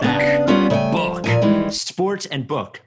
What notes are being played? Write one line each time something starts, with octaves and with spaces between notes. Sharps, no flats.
C#3 B3 D4
G3 A#3 B3 C#4 F4 G4
C#3 A3 A#4 G5 G#5
F3
A#2 F3 G#5
D#3 E3 G3 G#3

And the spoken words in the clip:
back. Book. Sports and book.